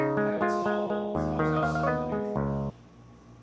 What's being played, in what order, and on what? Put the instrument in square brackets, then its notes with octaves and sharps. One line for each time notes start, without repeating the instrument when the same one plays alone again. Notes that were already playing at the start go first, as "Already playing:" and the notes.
Already playing: [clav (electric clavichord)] C#3 D#4
G#3
G#3 F4
G#3
G#3
D#2
D#3
D#5
D#2 F5
F5
C#5
B3 D#5
G#3
C#2